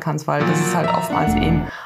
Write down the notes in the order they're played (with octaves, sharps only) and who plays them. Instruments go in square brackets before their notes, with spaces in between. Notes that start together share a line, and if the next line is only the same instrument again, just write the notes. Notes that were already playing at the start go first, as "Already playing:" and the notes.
[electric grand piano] A#2 F3 F#3
E5 A#5
D4 F#5
[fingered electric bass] E1 A3